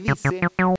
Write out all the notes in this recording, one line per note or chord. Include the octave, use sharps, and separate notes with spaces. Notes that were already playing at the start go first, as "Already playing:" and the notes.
C#3
C#3
F3
F#3